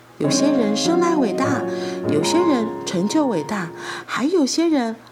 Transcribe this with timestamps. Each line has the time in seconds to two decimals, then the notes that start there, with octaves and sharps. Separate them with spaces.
0.24 D#3 G#3 C4 C#5
0.39 D#5
0.54 F5
0.84 D#3 F#3 C4 F5
1.14 D#5
1.34 D#5
1.43 A#2 F#3 C#4 C#5
2.04 A#2 G#3 C#4
2.23 A#5
2.33 C6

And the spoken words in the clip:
有些人生来伟大，有些人成就伟大，还有些人